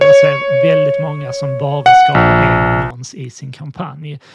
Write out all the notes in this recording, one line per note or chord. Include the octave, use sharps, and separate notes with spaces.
C#5
F#5
A#1